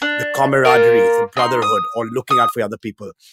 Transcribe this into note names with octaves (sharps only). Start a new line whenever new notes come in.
D4
A#3 F4 A#4
D#4 C6
D#6
D#6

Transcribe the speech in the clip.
the camaraderie, the brotherhood, or looking out for other people.